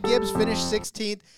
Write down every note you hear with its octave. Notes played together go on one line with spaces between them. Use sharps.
G3 A4
F2